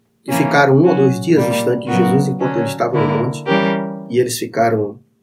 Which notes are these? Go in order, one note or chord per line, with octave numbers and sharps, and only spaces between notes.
E3 A#3 C#4
F#3 C#4 F#4
A#2 G3 A#3
C#3 F#3 B3 F#4 A#4
D3 F#3 C#4
D3 A#3 E4 A#4
E3 G3 C#4 G4 A#4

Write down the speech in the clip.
que ficaram um ou dois dias distante de Jesus enquanto ele estava no monte e eles ficaram